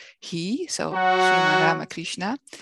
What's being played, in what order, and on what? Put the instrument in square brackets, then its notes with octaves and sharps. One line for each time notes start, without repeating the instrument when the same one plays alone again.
[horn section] F#3 F#4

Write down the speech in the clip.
he, so Sriman Ramakrishna,